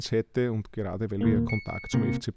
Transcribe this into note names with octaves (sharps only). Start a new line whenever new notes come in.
D#2 A#2 A#3
C#7
C3 A#3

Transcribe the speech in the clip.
Seite, und gerade weil wir ja Kontakt zum FC